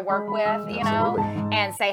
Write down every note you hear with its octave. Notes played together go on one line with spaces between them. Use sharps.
G#3 B5
G#3 B5
G#3 E6
G#3
G#2 C#6
G#2 B5
G#2 A5
G#2